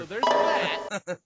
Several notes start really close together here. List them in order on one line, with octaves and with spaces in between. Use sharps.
B5 E5 D5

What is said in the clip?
So there's that.